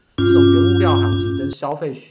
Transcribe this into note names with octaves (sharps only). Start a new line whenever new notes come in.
G2 C#4 F4